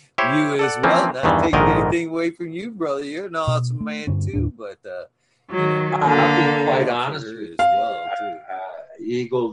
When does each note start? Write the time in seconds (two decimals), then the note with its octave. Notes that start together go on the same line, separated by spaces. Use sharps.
0.18 E4 G4 C5 C#5
0.59 A4 D5 F#5
0.83 E3 F3 A#3 C4 C#4
1.23 E2 G2 D#3 E3
1.53 A#1 G#2 D3 D#3 A#4 D#5
3.47 B2
3.81 A3
4.07 G2 D3 C#4
4.33 D#2 A2 D4
5.51 D#3 F#3
6.04 D3 A#3 A4
7.59 F5